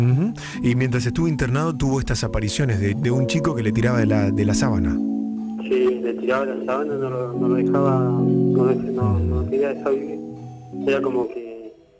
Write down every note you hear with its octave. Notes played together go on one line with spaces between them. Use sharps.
D3
G3 B3
D3
G3 B3
A3
C4 F4 A#4 C#5
A3
C4 F4 A#4 C#5
A3
C#4
E4
A3
C#4 E4
A3
D4 F4 A4 C5
A3
D4 F4 A4 C5
C3
F3 A#3 C#4 F#4
C3
F3 A#3 C#4 F#4
A#3
D#4 G#4 B4
A#3
D#4 G#4 B4
B2
G#3 C#4 F#4